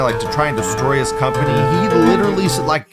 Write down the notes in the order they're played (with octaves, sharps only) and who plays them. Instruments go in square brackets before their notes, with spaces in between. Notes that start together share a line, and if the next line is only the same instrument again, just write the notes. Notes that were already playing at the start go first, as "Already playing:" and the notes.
Already playing: [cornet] A#4
[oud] A2
[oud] F#2 [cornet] A4
[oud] F#2
A2
F#2
C3
A#2
A2
C3
A#3
A#3
C4
[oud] D#3 [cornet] A4
[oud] C3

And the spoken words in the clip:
like to try and destroy his company, he literally like